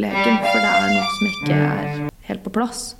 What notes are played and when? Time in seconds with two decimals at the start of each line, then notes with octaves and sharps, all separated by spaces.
0.12 G3
0.45 F5
1.02 D6
1.44 D3
1.75 D3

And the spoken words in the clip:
legen, for det er noe som ikke er helt på plass.